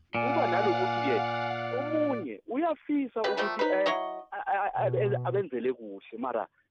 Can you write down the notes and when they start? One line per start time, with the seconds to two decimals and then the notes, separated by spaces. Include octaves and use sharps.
0.15 A#2 D5 F5 F#5 G#5
3.24 C#3 G4 B4 B5
3.37 F3 G3 A3 A#3
3.59 D#4 B4
3.86 F#3 E4 C#5 D#5
4.77 B2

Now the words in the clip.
kuba nalokuthi-ke omunye uyafisa ukuthi eh a- abenzele kuhle mara